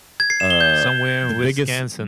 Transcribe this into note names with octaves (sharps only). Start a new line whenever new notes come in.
G#6
C7
E7
G7
G6